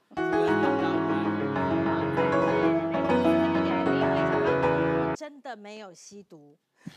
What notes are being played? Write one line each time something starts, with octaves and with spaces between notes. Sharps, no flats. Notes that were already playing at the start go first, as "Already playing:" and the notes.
E3 F#4
E3 G#4
G#2 F#4
G#2 C#4
E3 F#4
E3
G#2
G#2
C#3
F#2
E3
F#2
C#3
F#2 B4
E3 C#5
B4
F#2 G#4
E3 E4
E3
F#2 C#4
C#4
F#2 B3
E3 E4
E3
F#2
F#2
C#3 F#4
E2 E4
E3 F#4
E2 G#4
C#3 B4
E2 B4
E3